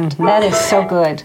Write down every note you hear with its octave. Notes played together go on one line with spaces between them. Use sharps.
D#4 E4 G#4 A#4 B4
F4 A#4 C#5 E5 E6
E5 F#5 G#5 D6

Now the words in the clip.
Mm-hmm. That is so good.